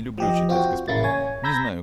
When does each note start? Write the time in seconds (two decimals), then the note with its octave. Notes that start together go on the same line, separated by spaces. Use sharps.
0.18 F3 G4 D#5
0.49 C4 F4 F#4 G5
0.88 A1 C#3 A#3 E4 A6
1.04 C#5 G#5
1.44 A#5 B5 E6 G6 G#6 A#6